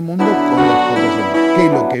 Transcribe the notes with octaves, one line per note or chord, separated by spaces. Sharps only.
D3 F#3 B3 D4 E4
D3 F#3 B3 D4 F#4
E3 G3 C#4 E4
E3 G3 C#4 E4
F#3 B3 D4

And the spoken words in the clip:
mundo con la exportación. ¿Qué es lo que